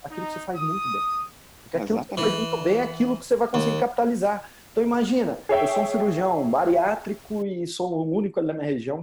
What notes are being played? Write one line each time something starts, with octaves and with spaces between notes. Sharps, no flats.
D#4
D#6
E3
D#2
G#4 C#5 E5 G5